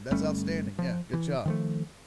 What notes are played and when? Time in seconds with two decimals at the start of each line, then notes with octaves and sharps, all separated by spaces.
0.11 G1 G3 A3 C#4
0.79 F3
1.13 E3
1.46 D#3 F3 A3